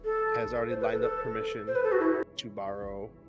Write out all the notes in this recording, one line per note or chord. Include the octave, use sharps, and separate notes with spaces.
A4
C5
B4
A4
A4
C5
B4
A4
F#4
E4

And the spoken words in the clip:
has already lined up permission to borrow